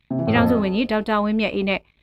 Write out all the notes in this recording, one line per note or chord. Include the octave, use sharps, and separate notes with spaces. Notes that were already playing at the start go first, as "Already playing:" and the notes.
C3
E3
A2
F2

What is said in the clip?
ပြည်ထောင်စုဝန်ကြီးဒေါက်တာဝင်းမြတ်အိမ်နဲ့